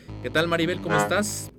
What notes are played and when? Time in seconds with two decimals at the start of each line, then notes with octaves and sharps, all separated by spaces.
0.08 G#1
0.34 G#1
0.62 G2
0.89 G#1 G#2
1.15 G#1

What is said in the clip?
¿Qué tal, Maribel? ¿Cómo estás?